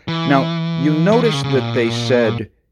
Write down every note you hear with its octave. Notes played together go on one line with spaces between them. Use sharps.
E3
E3
D#3
C#3
C#3
A#2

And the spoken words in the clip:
Now, you notice that they said